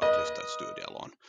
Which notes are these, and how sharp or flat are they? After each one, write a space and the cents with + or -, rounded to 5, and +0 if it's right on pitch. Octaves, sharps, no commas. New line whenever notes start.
B4 -35 D#5 +0